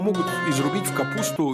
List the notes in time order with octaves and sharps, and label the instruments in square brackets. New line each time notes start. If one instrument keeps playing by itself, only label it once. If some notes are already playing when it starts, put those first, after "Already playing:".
Already playing: [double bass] F#3
[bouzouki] F#4
[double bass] F3 [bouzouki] F4
[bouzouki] F4
F#4
[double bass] C#3
[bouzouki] F4
D#4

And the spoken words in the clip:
могут изрубить в капусту